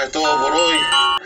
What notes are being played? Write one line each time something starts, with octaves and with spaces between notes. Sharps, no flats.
A#5 D#6 F#6
F7
F#7
G#5 C#6 F6 F#7